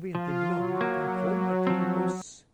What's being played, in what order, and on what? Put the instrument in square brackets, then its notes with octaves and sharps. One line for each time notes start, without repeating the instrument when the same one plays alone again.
[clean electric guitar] F3 [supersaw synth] F4
[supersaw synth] F#3
[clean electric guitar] A#3
F3 C4